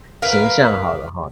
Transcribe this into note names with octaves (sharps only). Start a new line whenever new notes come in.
A#4 B4 F5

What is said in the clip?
形象好了哈。